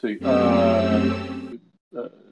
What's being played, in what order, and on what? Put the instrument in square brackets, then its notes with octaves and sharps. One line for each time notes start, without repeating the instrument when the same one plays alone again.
[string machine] F#2 A3 C4 C#4 G4 E6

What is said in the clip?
see. Uh, uh,